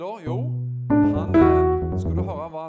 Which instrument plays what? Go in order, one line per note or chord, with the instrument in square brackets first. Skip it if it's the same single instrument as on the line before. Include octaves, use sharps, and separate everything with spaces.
[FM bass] B2
[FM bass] A2 [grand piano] D4
[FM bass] G#2
F#2
F#2
[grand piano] E4
[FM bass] E2 [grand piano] F#4
[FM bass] E2
F#2
E2
F#2